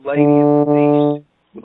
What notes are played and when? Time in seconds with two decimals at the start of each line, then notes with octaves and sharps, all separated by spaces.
0.16 D3
0.66 D3